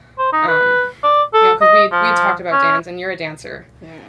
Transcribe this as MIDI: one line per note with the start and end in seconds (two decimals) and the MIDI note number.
0.19 0.31 72
0.33 0.45 63
0.48 0.85 71
1.04 1.23 74
1.34 1.52 69
1.61 1.83 75
1.92 2.32 53
2.52 2.76 61